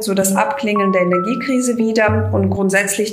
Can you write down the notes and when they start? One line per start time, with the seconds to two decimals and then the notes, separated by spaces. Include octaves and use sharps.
0.22 G3
0.37 C#5
0.76 C#6
1.13 E6
1.80 A4
2.08 G2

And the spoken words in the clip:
so das Abklingen der Energiekrise wieder und grundsätzlich